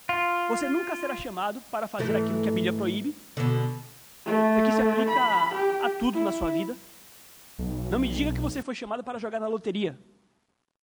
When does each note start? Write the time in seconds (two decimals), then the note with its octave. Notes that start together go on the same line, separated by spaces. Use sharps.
0.09 F4
1.98 G#2 E3 A3
3.37 B2 D3
4.26 A3
5.11 B5
5.55 G4
6.14 E4
7.59 B1